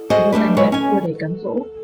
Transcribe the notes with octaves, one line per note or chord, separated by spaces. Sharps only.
F#4 G#4 C5 D#5
G3 A3 D4 B4
F#3 G#3 B4 C#5
C#4 G#5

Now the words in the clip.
vừa tàn nhẫn vừa đầy cám dỗ.